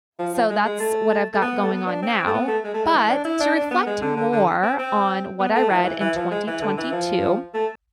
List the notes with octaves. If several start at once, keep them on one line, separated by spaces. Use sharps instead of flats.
F3
F3
G#3
G#3
A3
A3
B3
A3
B3
D4
C4
A3
B3
A3
G#3
A3
G#3
E3
D4
E4
D4
D4
B3
G#3
D3
D3
D3
C4
C4
B3
A3
E3
F3
E3
E3
F3
G#3
E3
D3
E3
F3
A3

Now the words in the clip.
So that's what I've got going on now. But to reflect more on what I read in 2022,